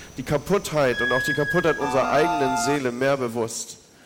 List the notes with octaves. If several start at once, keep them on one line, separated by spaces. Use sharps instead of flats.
G#6
B3 A5 D6
F5 D6 D#6